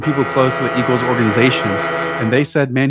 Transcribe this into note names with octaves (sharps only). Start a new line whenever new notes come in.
F2 C#3 E3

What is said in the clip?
people close to the Eagles organization, and they said, "Man,